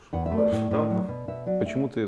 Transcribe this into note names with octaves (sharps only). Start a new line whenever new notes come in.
E2 F#5
E5
A3
D5
A2
A2
F#3
B2
B2 E5
F#3 D5
A3 E5